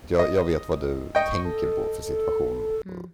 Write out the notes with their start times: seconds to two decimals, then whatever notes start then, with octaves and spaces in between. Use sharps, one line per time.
0.19 D#5
1.15 D#5 G5 C#6
1.45 A4